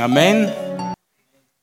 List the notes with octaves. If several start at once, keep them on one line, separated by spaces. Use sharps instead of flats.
F#5
D3 F#3 C#4 E5
D5
C#5
B2 F#3 A5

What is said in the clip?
Amén.